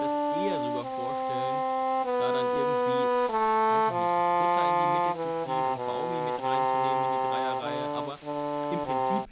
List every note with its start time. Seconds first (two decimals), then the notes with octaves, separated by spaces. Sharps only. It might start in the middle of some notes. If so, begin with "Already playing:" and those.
Already playing: D4
0.82 C4
2.05 B3
3.29 A3
3.91 F3
5.15 E3
5.46 C3
5.76 B2
6.39 C3
7.62 D3
8.24 D3
8.86 C3